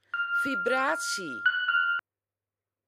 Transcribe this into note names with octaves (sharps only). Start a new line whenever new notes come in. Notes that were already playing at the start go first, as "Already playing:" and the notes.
F6
F#6
F6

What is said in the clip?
Vibratie.